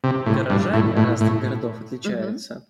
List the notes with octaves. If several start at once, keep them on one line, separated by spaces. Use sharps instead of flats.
C3
A2
G2
A2
A2
A2